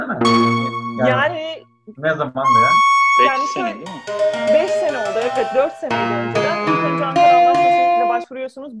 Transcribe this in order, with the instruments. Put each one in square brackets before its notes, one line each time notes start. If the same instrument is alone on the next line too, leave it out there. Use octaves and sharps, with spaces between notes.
[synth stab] A#2 C#6
[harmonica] C#6
[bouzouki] A#5
G#3
D#4
A#3
D#4
G#4
D4
E5
C4
A3
[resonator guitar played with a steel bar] A#2
G#3
E3
F4
F4